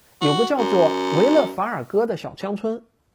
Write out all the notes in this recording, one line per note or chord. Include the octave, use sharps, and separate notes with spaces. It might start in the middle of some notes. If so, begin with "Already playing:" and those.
F#4
F#2